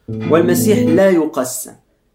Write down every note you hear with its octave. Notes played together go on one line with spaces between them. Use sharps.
A2
E3
B3
A2
B3 B4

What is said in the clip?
والمسيح لا يقسم.